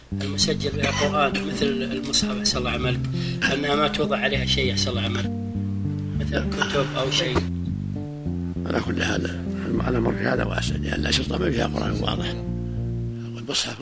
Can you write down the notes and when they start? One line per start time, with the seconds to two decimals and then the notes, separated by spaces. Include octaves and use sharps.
0.12 G2
0.42 G1
0.72 G1
1.03 G3
1.32 G3
1.62 A#3
1.93 D4
2.22 G#3
2.53 D2
2.83 C3
3.14 F3
3.43 C4
3.74 G#3
4.03 G#3
4.34 C2
4.64 G2
4.94 G2
5.24 A#3
5.55 G2
5.85 D3
6.15 D2
6.45 G3
6.75 D3
7.05 D3
7.35 F2
7.66 G1
7.96 D3
8.26 F2
8.56 F2
8.86 F2
9.16 F2
9.46 G3
9.76 A#1
10.06 G3
10.37 A#1
10.67 D2
10.97 D2
11.27 D2
11.57 D2
11.87 A#1
12.18 F3
12.47 A#1
12.77 A#2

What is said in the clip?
المسجل بها قران مثل المصحف أحسن الله عملك انها ما توضع عليها شيء أحسن الله عملك؟ مثل كتب أو شيء. على كل هذا الامر في هذا واسع لأن الأشرطة ما فيها قرآن واضح. المصحف